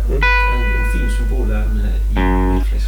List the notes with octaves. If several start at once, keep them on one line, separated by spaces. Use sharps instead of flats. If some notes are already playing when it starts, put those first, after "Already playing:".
B4
F#2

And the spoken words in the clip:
Mm. Er en, en fin symbolverden her i Netflix.